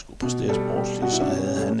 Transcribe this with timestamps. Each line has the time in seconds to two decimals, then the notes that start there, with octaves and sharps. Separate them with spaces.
0.22 B2
0.49 G3 A4
0.76 G3 G4
1.02 B2 F#4
1.12 E4
1.21 D4
1.28 G3 C#4
1.47 C#4
1.56 G3 A3